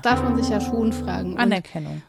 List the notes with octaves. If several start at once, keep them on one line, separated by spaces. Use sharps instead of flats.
E2 D3 B3 C4